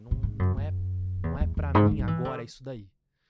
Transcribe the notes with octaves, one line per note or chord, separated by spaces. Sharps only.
A2
G#2
F#2
F#2
E2
E2
E2
G#2
G#2
F#3
E3
D3